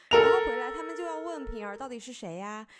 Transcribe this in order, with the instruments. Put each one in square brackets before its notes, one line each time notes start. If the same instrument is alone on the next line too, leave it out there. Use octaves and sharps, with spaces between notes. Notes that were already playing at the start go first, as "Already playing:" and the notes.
[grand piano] A4 A#4 F7